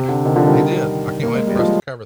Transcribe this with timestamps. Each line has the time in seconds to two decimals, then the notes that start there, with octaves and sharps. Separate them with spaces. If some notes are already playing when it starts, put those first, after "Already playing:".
Already playing: C3
0.09 D3
0.25 C3 D#3
0.36 D3 F3
0.47 D#3 G3
1.23 A#3
1.35 G#3
1.47 G3
1.59 F3 G#3